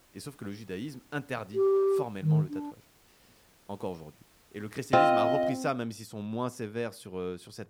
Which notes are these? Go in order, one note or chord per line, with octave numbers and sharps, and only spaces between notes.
G4
D#3
D4
C4 F4 D#5